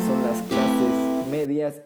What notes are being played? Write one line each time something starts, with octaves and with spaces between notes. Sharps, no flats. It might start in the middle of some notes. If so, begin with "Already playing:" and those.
Already playing: F#3 A3 C4 F4
A3 C4 E4 G4 B4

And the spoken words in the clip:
son las clases medias